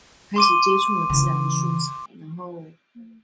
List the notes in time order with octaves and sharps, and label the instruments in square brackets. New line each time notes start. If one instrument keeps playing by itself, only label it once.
[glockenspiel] C6 D6 D#7
[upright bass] C#3 E3